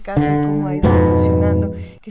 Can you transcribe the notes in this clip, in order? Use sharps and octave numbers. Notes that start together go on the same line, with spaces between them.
D3
F2 G#2 B2 B3